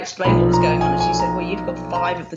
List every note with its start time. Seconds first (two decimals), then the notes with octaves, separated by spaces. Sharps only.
0.24 B1 A#2 F3 B5
0.53 A#5
0.81 G#5
1.00 G#5
1.20 A#5
1.96 A#5